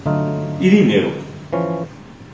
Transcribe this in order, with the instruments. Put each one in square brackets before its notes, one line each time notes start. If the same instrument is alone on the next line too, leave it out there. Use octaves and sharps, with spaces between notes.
[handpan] D3 F#3 [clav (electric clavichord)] A3 D#4 F4
[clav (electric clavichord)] E3 F3 C#4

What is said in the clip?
Y dinero